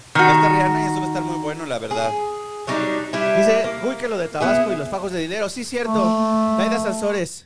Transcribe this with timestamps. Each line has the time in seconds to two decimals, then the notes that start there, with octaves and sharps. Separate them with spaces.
0.15 D#3 F#4
1.91 G#4
2.67 F#3 G3 D4 D#4
3.13 G3 D4 E4
3.64 A#3
4.41 B3 E4 G#4
5.84 A3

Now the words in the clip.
Va a estar Rihanna y eso va a estar muy bueno, la verdad. Dice, uy, que lo de Tabasco y los fajos de dinero. Sí, cierto. Laida Sansores.